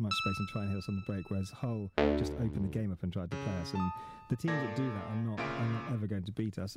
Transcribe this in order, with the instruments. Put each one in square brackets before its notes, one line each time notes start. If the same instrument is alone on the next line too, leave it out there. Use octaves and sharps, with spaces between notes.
[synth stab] E6
D2
[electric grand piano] C#3
A5 D#6
A#2 A4 D5 G#6 A#6
D2 A#2 C#3 F4 E5 D7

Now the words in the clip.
much space and try and hit us on the break. Whereas Hull just opened the game up and tried to play us. And the teams that do that are not are not ever going to beat us.